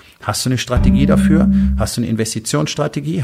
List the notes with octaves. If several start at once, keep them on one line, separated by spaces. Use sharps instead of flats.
C#2 G3